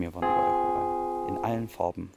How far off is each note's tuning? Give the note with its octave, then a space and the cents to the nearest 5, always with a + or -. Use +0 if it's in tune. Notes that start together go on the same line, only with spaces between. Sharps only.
C4 -25 F4 +0 G#4 +0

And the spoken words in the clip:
mir waren überall Korallen. In allen Farben,